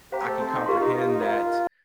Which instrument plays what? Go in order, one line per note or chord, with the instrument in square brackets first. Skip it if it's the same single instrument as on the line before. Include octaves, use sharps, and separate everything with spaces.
[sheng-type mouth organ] G4 [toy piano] C5 F5 A#5
[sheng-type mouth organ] A3 A4
C4 C5
D#4
[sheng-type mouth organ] F4 [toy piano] G4 A#4 F5 C6
[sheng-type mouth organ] D#4
F4
D#4
[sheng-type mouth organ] F4 [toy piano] A#4 F5 A#5